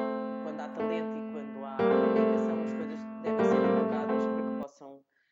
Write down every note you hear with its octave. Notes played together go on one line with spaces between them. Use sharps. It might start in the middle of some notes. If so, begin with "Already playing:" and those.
Already playing: A3 C4
A3
G3 A#3
A3 C4
A3
A3
A3
G3 A#3
A3 C4
G3 A#3
A3
A3
A3 C4